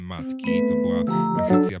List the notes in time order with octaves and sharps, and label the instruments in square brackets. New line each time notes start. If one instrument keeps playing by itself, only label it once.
[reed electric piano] C4
[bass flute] A3 [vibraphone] B3 B4
[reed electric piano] D3 F3 G4 [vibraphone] A#5 E6
[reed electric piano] F#3 A#3 [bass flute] D#5
[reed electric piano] F#3 E6 [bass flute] D4 [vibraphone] A4